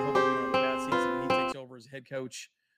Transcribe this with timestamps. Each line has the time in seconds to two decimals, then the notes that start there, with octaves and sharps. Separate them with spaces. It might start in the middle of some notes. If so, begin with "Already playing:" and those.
Already playing: C4 G#4 C5
0.15 G4 C5
0.54 C4
0.92 F4 B4
1.30 C4